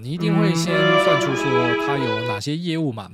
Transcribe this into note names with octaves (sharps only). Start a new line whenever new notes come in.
E3
F#3 E4 F4 D5
E4 G#4 G#5
B4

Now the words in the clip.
你一定会先算出说它有哪些业务嘛？